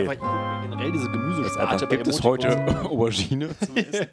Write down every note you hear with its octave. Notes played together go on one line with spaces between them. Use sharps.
G#2 G#3 B3 C4 F4 C5 C#5 C6
C#4 D6
C#3 E4 B4 E5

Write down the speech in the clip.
einfach, ich gucke mir generell diese Gemüsesparte bei gibt es heute Aubergine?